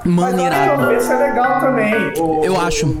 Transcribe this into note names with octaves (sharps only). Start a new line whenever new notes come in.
E4 G4 E5 F5 G#5
B3 F4 G4 A4 B4 C5 E5 F6
G5 A5
D3 C4 F#5 C#6 F#6 B6
C#4 D5 A#5 F#6 G#6 C#7